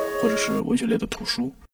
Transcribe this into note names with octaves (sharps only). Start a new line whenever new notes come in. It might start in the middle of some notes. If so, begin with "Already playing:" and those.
Already playing: E4 G#4 C#5 D#5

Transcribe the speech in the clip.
或者是文学类的图书？